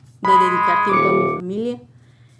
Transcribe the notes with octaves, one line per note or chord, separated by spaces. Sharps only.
G#3 B5
D#1 D6 C#7